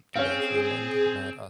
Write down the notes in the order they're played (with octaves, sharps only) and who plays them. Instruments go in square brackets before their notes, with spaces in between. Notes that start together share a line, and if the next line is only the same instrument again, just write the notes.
[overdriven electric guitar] C4 [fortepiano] C#4 F5 [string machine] G#4